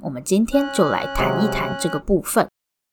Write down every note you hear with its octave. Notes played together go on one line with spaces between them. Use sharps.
C#4 F#6
C3 F#3 G#3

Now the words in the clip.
我们今天就来谈一谈这个部分。